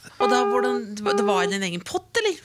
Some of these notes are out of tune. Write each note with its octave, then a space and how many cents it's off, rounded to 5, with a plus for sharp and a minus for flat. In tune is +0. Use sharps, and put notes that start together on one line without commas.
G#4 -45
G#4 -45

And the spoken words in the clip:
Og da, hvordan, det var en egen pott, eller?